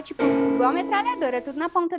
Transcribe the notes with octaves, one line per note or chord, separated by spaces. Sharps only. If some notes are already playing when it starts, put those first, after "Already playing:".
C#4 D#4 E4 A4 A#4 C5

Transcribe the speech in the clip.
tipo, igual metralhadora, tudo na ponta